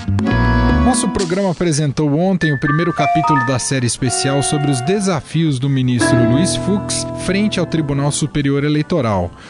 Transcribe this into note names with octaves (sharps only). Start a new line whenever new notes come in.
F#3 A#3 B3 E4 B4 C#5
A6
D6 G6 A6
F5 D7
A#5 D#6
A6
F#4 F5
E1 D4 E4 G#6